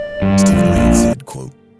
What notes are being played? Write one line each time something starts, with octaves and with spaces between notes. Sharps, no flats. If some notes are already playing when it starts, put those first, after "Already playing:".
Already playing: D5
G2
F2
A#1 A#2